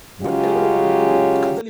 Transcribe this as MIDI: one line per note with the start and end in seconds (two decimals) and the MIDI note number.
0.22 1.59 49
0.22 1.59 54
0.22 1.59 56
0.22 1.59 61
0.22 1.59 65
0.22 1.59 67